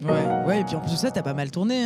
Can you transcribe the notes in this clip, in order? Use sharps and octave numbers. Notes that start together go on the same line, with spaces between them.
B1 B2 F#3 A#3 D#5
F5
F#5
G#5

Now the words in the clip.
Ouais, ouais, et puis en plus de ça, t'as pas mal tourné.